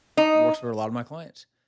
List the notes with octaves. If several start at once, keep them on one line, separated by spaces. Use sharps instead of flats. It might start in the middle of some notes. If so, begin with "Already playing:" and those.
D#4